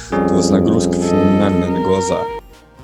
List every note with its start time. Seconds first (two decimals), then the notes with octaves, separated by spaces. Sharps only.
0.12 F2 G3 C#4 G#4
1.03 A4 D#5
1.68 A#4